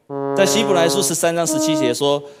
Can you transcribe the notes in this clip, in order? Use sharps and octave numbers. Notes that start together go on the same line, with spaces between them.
C#3
D#4